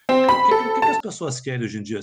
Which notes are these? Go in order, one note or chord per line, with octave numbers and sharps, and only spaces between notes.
C4
B5
A4
A5